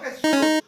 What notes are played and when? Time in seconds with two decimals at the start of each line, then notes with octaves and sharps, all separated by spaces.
0.24 D#4
0.33 C#4
0.43 D#4